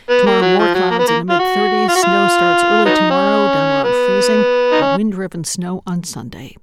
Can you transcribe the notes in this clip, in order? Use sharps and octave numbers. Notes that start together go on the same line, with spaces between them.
B3
A#3
F#3
F3
F#3
A#3
B3
A#3
F4
F#4
F4
F#4
F4
F#3 B3 D#4
C#4
B3
D#4
C#4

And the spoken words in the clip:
Tomorrow, more clouds in the mid 30s. Snow starts early tomorrow, down around freezing. A wind driven snow on Sunday.